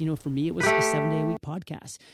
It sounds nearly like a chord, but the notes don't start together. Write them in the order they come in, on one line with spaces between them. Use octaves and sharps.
B4 G4 A3